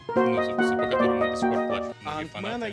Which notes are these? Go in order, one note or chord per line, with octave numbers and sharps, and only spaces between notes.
A#4
A#3 F#4 C5
D#5
A#3 F#4 F#5
D#5
C5
A#3 F#4 D5
D#5
A#3 F#4 G5
D#5
D5